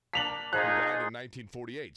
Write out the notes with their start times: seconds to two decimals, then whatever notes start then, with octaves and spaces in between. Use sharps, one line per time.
0.13 A#3 D4 B6 F7 F#7
0.53 F3 D#4 F4 G#4 F#6